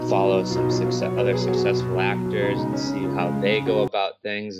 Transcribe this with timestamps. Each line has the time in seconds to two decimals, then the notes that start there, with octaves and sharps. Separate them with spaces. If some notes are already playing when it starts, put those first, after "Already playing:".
Already playing: B2 D#4
0.09 F#3
0.24 F#3
0.40 B2
0.51 F4
0.55 B2 D#4
0.70 F#3 F4
0.86 F#3 F#4
1.02 B2 C#5
1.17 B2 B4
1.33 F#3 G#4
1.48 F#3 F#4
1.64 B2
1.79 B2
1.95 F#3
2.10 F#3
2.25 B2
2.41 C#3 D#4
2.57 G#3 D#4
2.73 G#3 C#4
2.87 C#3
3.03 C#3 F4
3.19 G#3
3.34 G#3
3.50 C#3
3.66 C#3 F#4